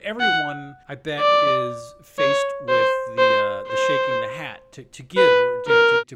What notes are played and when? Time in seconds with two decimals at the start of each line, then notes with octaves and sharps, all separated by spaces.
0.20 F#5
1.19 D5
2.19 C#5
2.69 C5
3.18 C5
3.69 C5
5.17 B4
5.68 A#4